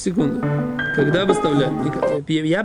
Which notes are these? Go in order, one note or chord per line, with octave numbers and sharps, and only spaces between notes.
B3
D3
B3
G6
B1
C2
G#4
D#3
C3
C5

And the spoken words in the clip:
секунду. Когда выставляли? Я,